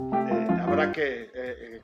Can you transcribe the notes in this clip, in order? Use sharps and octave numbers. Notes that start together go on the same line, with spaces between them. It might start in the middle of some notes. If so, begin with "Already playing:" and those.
Already playing: C3
A3 G4
A3 F4
F3 F4
G2 F4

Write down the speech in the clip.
habrá que,